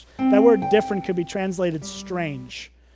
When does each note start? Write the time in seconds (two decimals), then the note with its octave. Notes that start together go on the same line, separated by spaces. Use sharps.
0.19 C4
0.62 G5
1.82 G3